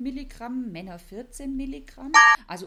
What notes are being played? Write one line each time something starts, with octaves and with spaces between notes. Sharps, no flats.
A5 A#5 D6 G#6